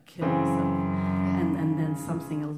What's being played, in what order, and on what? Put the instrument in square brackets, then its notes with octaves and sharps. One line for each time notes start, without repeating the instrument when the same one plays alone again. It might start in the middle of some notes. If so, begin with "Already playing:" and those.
[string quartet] F#2 [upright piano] C#3 E3 C4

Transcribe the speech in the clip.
kill yourself. Yeah. And and then something else